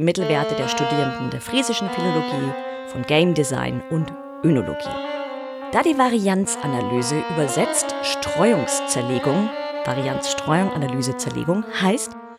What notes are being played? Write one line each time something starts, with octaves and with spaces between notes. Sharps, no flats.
A3
A#3
A#3
B3
C4
B3
C4
C4
C#4
D4
C#4
D4
C#4
C4
C#4
C4
A#3
B3
A#3
C4
F4
E4
D#4
D4
C#4
D4
C4
C#4
C4
D4
C#4
D4
D4
C#4
D4
C#4
C#4
B3
B3
A#3
A3
A#3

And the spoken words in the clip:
Mittelwerte der Studierenden der friesischen Philologie, von Game Design und Önologie. Da die Varianzanalyse übersetzt Streuungszerlegung, Varianzstreuung, Analyse, Zerlegung heißt,